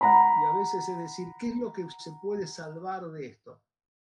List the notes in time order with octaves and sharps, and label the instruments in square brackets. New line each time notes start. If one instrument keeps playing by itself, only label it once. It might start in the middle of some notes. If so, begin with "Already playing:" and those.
[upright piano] F#5 A#5 B5